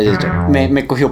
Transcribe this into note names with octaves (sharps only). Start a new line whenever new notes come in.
B2
F#3
D3
F#3
F2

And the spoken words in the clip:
ya, ya. Me, me cogió